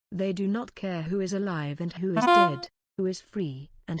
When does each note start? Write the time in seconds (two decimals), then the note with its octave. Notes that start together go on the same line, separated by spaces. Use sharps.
2.17 A3
2.22 B3
2.27 F4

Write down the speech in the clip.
They do not care who is alive and who is dead, who is free and